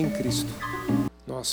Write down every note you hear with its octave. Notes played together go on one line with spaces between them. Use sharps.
G#3 D5 C#7
A#2 D4
C6 D6 D#6 G#6 A6 B6
F#4
A#2 G#3 A#3 C#4 D4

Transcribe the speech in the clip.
em Cristo. Nós